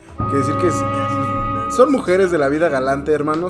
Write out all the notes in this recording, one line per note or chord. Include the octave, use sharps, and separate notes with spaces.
G#2 B2 F#3 C#4 D#6